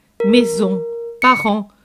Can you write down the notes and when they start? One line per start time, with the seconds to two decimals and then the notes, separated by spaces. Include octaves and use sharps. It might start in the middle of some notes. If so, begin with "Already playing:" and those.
0.20 A#4
1.22 C#7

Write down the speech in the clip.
maison, parents,